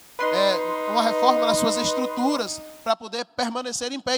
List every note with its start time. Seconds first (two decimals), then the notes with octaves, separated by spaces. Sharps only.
0.19 D#4 B4 C6